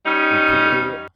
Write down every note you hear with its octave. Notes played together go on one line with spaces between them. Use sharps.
G3 C#4 D#4